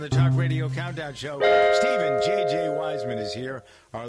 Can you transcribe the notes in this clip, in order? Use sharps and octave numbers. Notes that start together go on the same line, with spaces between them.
C3
G#4 C5 D#5 F5 F6